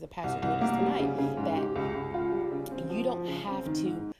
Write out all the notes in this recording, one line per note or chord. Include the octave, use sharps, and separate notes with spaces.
C2
C2
A#3
G3
C#3
C#3
G#2
G4
C#2
C#2
F4
G3
C#3
C4
F3
F3
C#3
C4
D#3
G#2